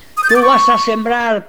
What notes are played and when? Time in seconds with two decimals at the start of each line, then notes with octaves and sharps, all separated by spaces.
0.17 D#6
0.24 G6
0.30 A6
0.36 D6
0.42 C#6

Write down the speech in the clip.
Tú vas a sembrar